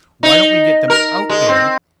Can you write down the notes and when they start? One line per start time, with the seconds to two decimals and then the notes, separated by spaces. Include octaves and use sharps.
0.23 D#4
0.90 A#4
1.30 G#3
1.49 C4